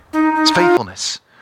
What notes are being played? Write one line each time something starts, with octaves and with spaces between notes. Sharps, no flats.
D#4
D#4
F4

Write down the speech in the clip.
It's faithfulness